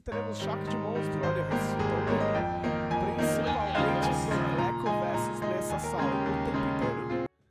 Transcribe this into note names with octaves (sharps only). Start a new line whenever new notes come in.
G#2 C#5
D#3 G3
G#2
D#3 G3
G#1 C5
G#2 G3 A#3 G4
G#1 G#4
G#2 G3 A#3 C#5
D#5
F2 G5
D#3 A#3 D#4
F2 G#5
D#3 A#3 D#4
D#2 G#5
G5
C#3 F3 G#3 D#4 F5
G5
D#2 G#5
C#3 F3 G#3 D#4
A#2 A#5
G#3 D#4 G#5
A#2 A#5
G#3 D#4
D#2 G#5
A#4
C#3 G#3 C#4 G#4
G4
D#2
C#3 G#3 C#4
A#2 G#4
C4 F4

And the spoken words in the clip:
teremos choque de monstro? Olha, ressuscitou o meme. Principalmente Olha, do Gleco versus Lessasauro. O tempo inteiro.